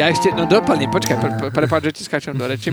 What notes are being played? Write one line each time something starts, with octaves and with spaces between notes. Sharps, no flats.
F3 A#5
D2 A5
G5
F3 A5
G5
A2 A5
A#5
A#3
A5
A2 G5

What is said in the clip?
Ja ešte, no doplním, počkaj, pre, pre, prepáč, že ti skáčem do reči.